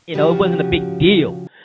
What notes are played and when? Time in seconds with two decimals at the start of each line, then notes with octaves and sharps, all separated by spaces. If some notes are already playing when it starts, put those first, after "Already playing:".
0.14 C#3 F3 F#4 G4